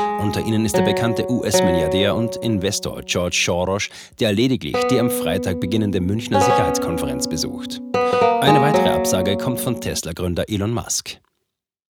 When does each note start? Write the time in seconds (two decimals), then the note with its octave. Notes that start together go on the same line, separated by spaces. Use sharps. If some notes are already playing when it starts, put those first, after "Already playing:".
Already playing: G#3
0.74 F#3
1.54 F#3
4.74 B3
6.34 C#4
6.41 B3
6.50 C#4
7.94 B3
8.13 B3
8.21 A#3
8.47 G#3
8.74 F#3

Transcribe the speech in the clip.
Unter ihnen ist der bekannte US-Milliardär und Investor George Soros, der lediglich die am Freitag beginnende Münchner Sicherheitskonferenz besucht. Eine weitere Absage kommt von Tesla-Gründer Elon Musk.